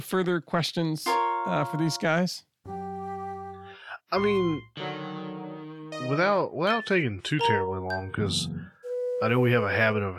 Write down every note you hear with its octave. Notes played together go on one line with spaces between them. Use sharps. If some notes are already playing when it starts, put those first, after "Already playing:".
F4 A#4 C#5
F#2 F#3 G4
C2 A2 F#4 C6
D3 D#3 F#3
D#5
A6 D#7 G7
A#4 A#5
G6
F#1 E2
B4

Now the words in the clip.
further questions uh, for these guys? I mean, without without taking too terribly long, because I know we have a habit of